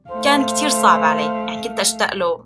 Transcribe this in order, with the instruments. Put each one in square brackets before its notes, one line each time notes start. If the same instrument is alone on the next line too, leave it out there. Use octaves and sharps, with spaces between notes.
[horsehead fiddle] A3 F5 [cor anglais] C5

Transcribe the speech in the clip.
كان كتير صعب علي. يعني كنت أشتاق له.